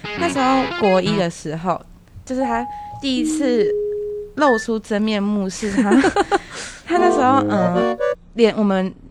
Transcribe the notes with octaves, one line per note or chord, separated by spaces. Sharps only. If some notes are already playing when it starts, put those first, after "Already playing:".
G#3
F#2 C#4
B3 G#4
F4 F5
G#4
E3
G#5
D#4
G#4
A6
A3 B3 F4 G4
G#2
A#2 F#3 D#5
A#3 F#4 D5
B4 C#5 D5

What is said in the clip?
那时候国一的时候，就是他第一次露出真面目，是他他那时候嗯、脸我们